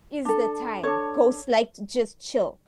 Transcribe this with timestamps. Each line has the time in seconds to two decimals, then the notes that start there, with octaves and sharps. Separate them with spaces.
0.25 D4 A4
0.83 D4 A4 C#5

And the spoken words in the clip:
is the time. Ghosts like to just chill.